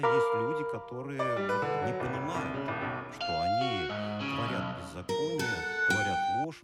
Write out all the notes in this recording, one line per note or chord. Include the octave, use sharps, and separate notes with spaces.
A#4 F5 B5 D6 F6
D5
G3
B4
D3
F#3
D#1
F1
C2
C#3
D#1
B1
F5
F#4
G#2
C#3
B1
A#4
A4 F#5
G5